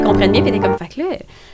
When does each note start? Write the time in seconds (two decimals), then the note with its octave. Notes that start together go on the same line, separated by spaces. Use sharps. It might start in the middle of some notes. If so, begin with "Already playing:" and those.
Already playing: A3 D4 F#4
0.09 G2
0.35 G2
0.62 G4 A#4